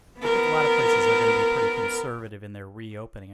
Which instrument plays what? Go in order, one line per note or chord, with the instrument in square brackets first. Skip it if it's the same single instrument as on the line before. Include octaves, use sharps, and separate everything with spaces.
[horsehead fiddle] B3 A#4